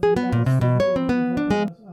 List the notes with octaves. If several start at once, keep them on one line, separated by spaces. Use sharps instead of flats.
G#4
B3
A#2
C3
B2
C#5
C4
B3
D4
G#3